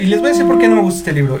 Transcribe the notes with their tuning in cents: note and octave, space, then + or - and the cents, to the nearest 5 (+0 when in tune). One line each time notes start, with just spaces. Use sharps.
F4 -40